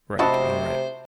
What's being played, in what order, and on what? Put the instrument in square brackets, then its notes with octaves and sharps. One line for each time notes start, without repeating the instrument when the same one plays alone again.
[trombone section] C3 A3 [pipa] E4 F#4 [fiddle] C5 [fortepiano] D#5 A5